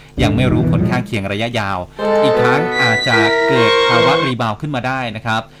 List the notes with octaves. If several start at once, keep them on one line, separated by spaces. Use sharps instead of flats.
A1 D#2 D3
F1 G2
G#1 D#2 D#3
A#1 D#2 B2 E3
A2 F3 F#3 G#3
G#3 A4 C5
B2 B3
B6
E4 A#4
C5 C#6
E3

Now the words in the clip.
ยังไม่รู้ผลข้างเคียงระยะยาวอีกทั้งอาจจะเกิดภาวะรีบาวด์ขึ้นมาได้นะครับ